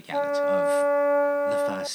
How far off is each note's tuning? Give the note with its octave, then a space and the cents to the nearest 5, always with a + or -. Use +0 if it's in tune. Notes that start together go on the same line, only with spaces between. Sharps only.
D4 -40